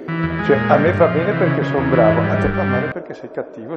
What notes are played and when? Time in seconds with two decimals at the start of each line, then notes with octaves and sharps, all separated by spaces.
0.08 E3
0.23 E2
0.39 G#3
0.54 A#2
0.69 G3
0.85 G2
1.00 F3
1.16 C3
1.32 E3
1.46 C#3
1.62 C#3
1.78 E2
1.93 E3
2.08 G#2
2.23 G3
2.38 G2
2.54 G3
2.69 C3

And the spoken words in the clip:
Cioè, a me va bene perché sono bravo, a te va male perché sei cattivo,